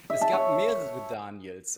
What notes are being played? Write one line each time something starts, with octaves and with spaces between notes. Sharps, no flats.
E5
A5
C#5